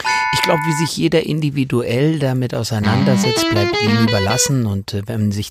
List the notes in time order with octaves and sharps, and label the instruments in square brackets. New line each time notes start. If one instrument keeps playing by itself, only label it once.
[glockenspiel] A5 B5 F#6 A6 C7 C#7
[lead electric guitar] G2
G2
A4
E4
F4
G#4
A#3
B4
B4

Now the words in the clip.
Ich glaube, wie sich jeder individuell damit auseinandersetzt, bleibt ihm überlassen und äh, wenn sich